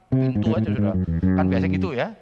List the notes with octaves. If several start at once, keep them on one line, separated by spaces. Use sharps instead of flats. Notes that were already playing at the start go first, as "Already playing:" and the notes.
C3
G#2
A2
A2
G#2
G#2
F#2
E2
F#2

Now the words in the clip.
pintu aja sudah Kan biasa gitu ya,